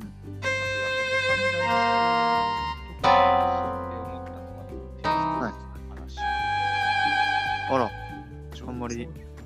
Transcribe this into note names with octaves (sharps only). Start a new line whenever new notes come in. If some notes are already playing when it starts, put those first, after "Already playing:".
C5
A#3 A#5 C6
F#3 B3 C4 F4 B4 D5
E3 D#4
G5 G#5